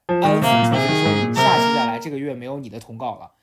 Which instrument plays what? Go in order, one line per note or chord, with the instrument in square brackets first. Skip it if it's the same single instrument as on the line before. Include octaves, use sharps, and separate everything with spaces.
[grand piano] F3
D#3
[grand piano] C3 [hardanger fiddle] A#3
[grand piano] A#2
A#2
[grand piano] C3 [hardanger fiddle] G#4
[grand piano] D#3
G#2
A#2
[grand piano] C3 [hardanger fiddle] A#4
[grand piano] C3
A#3